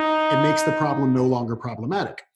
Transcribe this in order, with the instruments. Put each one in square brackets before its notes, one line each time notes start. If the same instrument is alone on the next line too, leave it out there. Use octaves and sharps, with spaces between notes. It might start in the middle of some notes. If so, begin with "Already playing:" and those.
Already playing: [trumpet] D#4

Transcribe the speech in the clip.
It makes the problem no longer problematic.